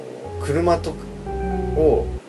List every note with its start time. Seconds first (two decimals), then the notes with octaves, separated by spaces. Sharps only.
0.24 F2 G#4 G#5
0.41 F2
0.58 G1
0.76 G3
0.92 D3
1.09 D3
1.26 B1 G4 G5
1.40 F#3 G5
1.51 F#4 F#5
1.60 B1
1.76 D#2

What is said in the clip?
車とを